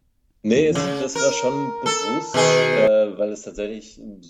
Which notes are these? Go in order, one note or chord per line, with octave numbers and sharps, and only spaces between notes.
C#3
A#4
A4
B2 D#3 G#4